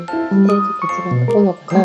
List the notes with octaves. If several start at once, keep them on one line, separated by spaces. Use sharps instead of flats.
E4
G3
D#6
C#6
B2
A#4